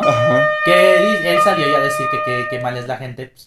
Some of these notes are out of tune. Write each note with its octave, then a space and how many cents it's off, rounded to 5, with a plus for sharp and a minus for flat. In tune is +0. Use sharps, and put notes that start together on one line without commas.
D#5 -35
D#5 -30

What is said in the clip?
ajá, Que él salió ya a decir que qué que mal es la gente, pues